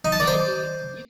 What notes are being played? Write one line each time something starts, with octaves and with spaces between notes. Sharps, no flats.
D#4
A5
D5
C5